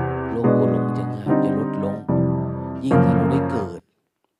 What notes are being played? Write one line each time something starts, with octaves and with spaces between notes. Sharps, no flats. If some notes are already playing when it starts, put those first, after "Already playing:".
Already playing: E2 C3 E3
B2 G#3 B3 D4
D3 G3 C4 D#4
F2 C3 E3 G3
F#2 C#3 F3 A#3 C#4